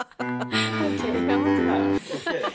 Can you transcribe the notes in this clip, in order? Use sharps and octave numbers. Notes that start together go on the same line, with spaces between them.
B2
A2
A2
G2
E2
F2
G2
G2
F2
G2